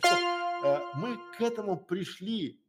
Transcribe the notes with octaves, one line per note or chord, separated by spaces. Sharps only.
F4 C6 F6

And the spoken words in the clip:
что э, мы к этому пришли